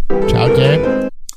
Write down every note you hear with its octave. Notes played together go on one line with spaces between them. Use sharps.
E3 G3 B3 G4
A4
A4
E3 G3 B3 A#4
B4
D#3 G#3 C4 C5